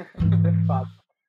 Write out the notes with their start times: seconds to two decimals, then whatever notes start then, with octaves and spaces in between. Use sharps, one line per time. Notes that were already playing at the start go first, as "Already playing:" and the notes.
0.20 G#2 E3